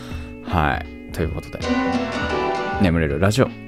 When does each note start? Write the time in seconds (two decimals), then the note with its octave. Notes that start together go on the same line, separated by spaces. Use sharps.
1.62 B3 C4 D4 G4 C5 C#5
1.92 A3 A#3 A4
2.12 G2 D4 F#5 A#5
2.29 D3 E3 F#3 E4 G4 A4
2.55 G3 D4